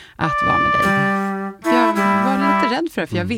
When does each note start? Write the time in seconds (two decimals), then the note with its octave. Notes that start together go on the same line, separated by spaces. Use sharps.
0.21 D5
0.82 G3
1.64 A3 E4
1.96 G3 E4
2.41 E4